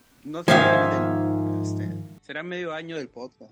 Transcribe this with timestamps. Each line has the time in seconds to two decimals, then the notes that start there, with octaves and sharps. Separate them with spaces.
0.48 G#2 D#3 F3 E5 F5 G#5